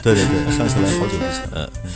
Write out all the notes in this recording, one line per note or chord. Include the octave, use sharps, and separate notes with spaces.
D3
C3
D3
D3
C3
D3
F3
G3
C4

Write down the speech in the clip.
对对对，上次来好久之前了。